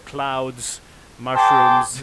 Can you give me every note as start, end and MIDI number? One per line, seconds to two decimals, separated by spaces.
1.36 1.80 68
1.36 1.80 72
1.36 1.80 79
1.36 1.80 81
1.36 1.80 86